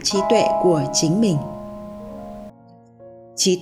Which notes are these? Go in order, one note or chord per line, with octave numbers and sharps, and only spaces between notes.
G#3 E4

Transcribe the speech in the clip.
trí tuệ của chính mình. Trí